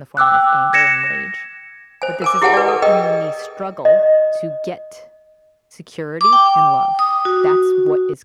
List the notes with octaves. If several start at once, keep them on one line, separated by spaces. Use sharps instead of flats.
G5 D6 E6 F#6
G#6 A#6 C#7 E7
C5 G#5
A#4 G#5 D6
E4 G4 G#4 F#5 G#5 A5
B4 D5
A4
G#4 A#4 D#5 G5
D#5
D6
G5
D#6
F#4